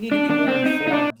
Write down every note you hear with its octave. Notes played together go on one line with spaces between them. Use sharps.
D4
D4
C4
D#4
D#4
D4